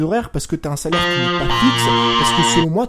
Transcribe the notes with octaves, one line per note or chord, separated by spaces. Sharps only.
F3
A#2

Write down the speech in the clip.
horaires, parce que tu as un salaire qui n'est pas fixe, parce que selon moi,